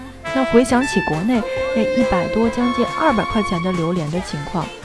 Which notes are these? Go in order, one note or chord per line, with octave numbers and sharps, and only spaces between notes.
E4
A5
C5
C#6